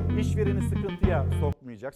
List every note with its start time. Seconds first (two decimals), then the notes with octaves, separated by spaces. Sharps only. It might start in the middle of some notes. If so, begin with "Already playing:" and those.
Already playing: F#1 F2 C#3
0.09 B3
0.46 B3
0.60 A#3
0.75 G#3
0.88 F3
1.03 F1 F2 C#3 G#3
1.32 F3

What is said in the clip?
İşvereni sıkıntıya sokmayacak.